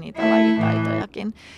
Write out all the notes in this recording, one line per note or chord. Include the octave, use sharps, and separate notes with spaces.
A3 E4
A2 E3